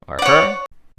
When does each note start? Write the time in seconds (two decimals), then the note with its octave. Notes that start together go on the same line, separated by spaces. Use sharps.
0.19 D5
0.22 F#5
0.26 C#5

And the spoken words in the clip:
or her.